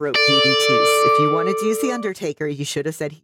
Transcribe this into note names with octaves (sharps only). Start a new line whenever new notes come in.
A4 D5